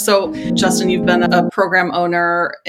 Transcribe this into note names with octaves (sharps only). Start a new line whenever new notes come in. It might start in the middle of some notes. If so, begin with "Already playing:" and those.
Already playing: G#3
D#4
C4
F3 A#3
G#3 C4
G#3 C4
F3 A#3
F3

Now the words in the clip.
So, Justin, you've been a program owner